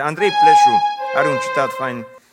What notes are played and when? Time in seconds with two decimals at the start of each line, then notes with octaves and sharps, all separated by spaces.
0.22 G#5
1.03 C5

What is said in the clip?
Andrei Pleșu are un citat fain